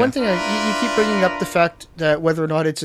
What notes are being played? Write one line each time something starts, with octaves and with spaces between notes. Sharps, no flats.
D4 E4 F4 A#4 B4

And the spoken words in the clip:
one thing I, you, you keep bringing up the fact that whether or not it's